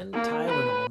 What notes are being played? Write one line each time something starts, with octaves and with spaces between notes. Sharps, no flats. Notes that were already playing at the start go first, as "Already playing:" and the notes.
A#3
B4